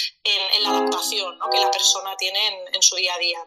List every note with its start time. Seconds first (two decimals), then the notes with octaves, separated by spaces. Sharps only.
0.62 C4 E4 G#4
1.43 F#4 B4 D#5 G5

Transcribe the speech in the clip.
en, la adaptación que la persona tiene en, su día a día.